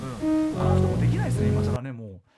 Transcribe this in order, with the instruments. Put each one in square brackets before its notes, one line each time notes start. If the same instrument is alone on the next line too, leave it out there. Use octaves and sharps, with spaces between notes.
[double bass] D#4
F#1 F#3
A#1 B2
F#1 G#3